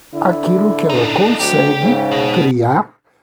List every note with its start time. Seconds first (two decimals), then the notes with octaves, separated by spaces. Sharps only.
0.15 D3 E4
0.90 D4 D#4
1.39 D2 F#3 G4
1.82 G#2 C#3
2.11 B2